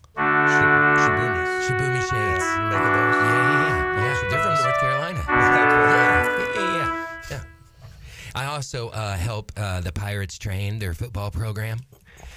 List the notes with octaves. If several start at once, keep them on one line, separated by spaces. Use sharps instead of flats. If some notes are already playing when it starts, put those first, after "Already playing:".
D3 A3 D4 F#4
F#4
F#4
E4
E3 D4 F#4
B4
E5
D5
B2 B3 D4 F#4
A4
B4
B4
E4